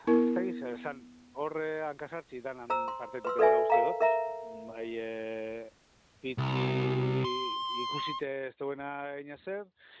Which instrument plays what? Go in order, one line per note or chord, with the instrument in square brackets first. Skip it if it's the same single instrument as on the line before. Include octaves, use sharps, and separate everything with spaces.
[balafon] B3 E4 A#4
[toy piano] C5 A#5 E6
C6
B4 C6 E6
A4 B4 D5 E5 G#5
A#4 F5 A#5
A#4 E5 A#5
[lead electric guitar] C2
C6